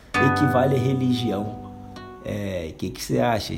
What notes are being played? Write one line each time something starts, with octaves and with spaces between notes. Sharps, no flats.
G2 B3 B4
F#4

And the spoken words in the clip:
equivale à religião. É, o que que você acha?